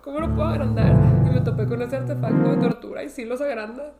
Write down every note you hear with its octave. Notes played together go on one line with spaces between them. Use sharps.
D2 A2
B1 G2 A#2 D3 E3 F3
B2
D3 D#3 F3 G3 A#3 C4